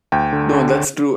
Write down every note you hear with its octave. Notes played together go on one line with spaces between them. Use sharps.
D2 G5
D3
D3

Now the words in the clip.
No, that's true.